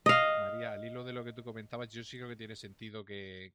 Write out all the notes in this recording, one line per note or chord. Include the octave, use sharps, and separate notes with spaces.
D#5 F5